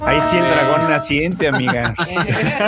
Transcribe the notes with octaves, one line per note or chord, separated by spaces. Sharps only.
D#4 E5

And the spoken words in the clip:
Ahí sí el Sí. dragón naciente, amiga.